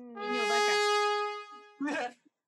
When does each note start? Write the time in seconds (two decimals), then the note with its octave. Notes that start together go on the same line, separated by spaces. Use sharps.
0.18 G#4